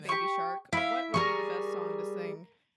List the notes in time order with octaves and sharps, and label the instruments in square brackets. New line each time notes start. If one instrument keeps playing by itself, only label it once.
[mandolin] G4 C#6
[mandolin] E4 E5 [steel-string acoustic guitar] F5
[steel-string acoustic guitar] G3 G#4 [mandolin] A#4 C#6